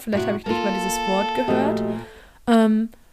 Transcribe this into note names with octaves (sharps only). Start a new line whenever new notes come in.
A2 C3 F#4
A#3 F4 A4
A#2 F3 A3 F#4 G4 D#5